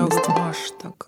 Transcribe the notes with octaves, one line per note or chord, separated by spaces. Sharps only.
A4
C5
D5
A5
G4